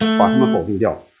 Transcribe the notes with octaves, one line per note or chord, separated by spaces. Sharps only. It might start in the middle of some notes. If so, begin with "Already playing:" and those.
A3